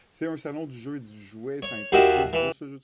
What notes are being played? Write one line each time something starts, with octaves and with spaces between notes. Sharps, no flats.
C#5
D#2 F#4 G4 C5 D#5 E5
E3